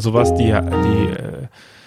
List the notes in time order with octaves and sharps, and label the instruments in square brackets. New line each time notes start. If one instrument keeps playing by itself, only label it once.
[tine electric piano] F2 C4 [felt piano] G#4 [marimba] D#5 F5 G5
[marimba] F#3 G#3 D#4 [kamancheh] A#4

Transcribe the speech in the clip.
sowas, die, die äh,